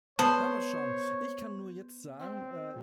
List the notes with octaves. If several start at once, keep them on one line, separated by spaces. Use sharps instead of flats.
B3 C5 C#5 A5
C4